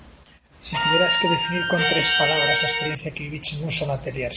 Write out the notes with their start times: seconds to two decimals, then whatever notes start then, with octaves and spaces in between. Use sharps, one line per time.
0.74 A#5 F6
1.45 G6
1.77 A#4 F#5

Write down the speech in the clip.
Si tiveras que definir con tres palabras a experiencia que viviche non só no atelier,